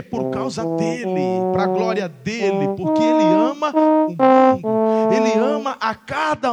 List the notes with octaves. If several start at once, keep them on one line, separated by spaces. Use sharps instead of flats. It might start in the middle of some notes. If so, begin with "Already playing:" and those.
C3
E3
F#3
G3
D#4
D#4
C4
A3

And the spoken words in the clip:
por causa dele, para a glória dele, porque ele ama o mundo, ele ama a cada